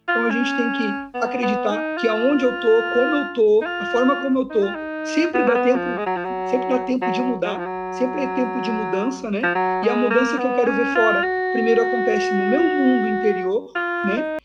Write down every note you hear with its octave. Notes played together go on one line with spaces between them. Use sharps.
F4
C#4
B3
B3
D#4
F4
D#4
F4
D#4
F4
D#4
B3
A#3
B3
F3
G#3
F#3
F3
F#3
F#3
G#3
F#3
F3
F#3
F3
F#3
G#3
A#3
B3
C#4
F4
F#4
F4
D#4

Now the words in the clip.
Então a gente tem que acreditar que aonde eu tô, como eu tô, a forma como eu tô, sempre dá tempo, sempre dá tempo de mudar, sempre é tempo de mudança, né? E a mudança que eu quero ver fora, primeiro acontece no meu mundo interior, né?